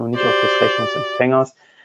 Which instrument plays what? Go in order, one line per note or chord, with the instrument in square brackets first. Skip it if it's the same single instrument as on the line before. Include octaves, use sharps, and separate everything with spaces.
[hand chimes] F#4 G4 [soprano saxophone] C5 [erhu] D5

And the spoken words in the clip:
und nicht auch des Rechnungsempfängers.